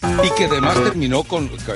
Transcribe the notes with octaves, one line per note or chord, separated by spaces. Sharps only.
F2
C#5
A4
D#6
G#1
B2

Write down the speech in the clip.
Y que además terminó con,